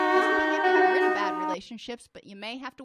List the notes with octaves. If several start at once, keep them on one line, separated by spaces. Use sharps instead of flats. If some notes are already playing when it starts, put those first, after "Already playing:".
Already playing: D#4 F#4
A4
G4
F#4
D#4
F#4
D#4